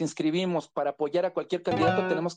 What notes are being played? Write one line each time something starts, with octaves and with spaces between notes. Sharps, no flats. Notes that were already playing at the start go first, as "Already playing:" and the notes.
B3
G3
F#4
F#3